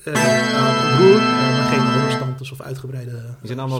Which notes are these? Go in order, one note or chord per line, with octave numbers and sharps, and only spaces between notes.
B2 A3 E5 G6 C7 E7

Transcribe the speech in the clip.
Eh, nee, Eh, een broer, eh, maar geen ooms, tantes of uitgebreide Die zijn allemaal